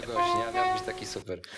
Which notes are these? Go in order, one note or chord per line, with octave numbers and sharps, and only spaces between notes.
F4
F#4